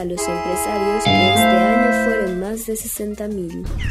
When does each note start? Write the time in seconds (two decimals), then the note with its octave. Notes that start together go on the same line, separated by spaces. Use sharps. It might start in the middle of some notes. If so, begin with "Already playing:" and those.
0.17 E4 G#4 C6
1.06 G2 F5
1.35 A3 E4 C5 E5